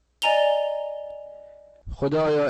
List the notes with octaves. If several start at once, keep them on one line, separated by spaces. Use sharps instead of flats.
D5 D#5 G#5 A#5 F7 G7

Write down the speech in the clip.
خدایا